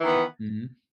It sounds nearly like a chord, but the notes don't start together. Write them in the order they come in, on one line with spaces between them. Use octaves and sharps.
E3 D#3 B3